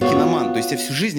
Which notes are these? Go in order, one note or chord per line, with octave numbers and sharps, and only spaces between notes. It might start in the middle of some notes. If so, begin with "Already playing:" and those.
B3 F4 F#4 C#5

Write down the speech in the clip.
киноман. То есть я всю жизнь